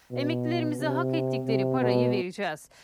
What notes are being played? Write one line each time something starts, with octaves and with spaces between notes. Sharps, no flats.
B2
C3
C3
B2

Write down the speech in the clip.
emeklilerimize hak ettikleri parayı vereceğiz.